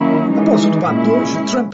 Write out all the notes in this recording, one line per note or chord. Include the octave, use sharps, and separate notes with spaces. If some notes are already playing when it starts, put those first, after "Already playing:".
Already playing: D#3 F#3 A#3 C#4 E4
E3 G#3 D#4
A#2 G#3 C#4 E4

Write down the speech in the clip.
Após o debate de hoje, Trump